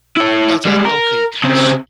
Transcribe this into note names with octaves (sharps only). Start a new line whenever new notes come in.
E4 C#5
G3 G#3
A#4
C#3 C4